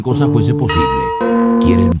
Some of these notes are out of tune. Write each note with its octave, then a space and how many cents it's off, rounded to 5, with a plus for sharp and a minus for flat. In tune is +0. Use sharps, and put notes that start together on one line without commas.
D3 -15 A4 +15
A4 +45 A#5 +35 D#6 +40
A#3 +0 F4 +0 C5 -45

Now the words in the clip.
cosa fuese posible. Quieren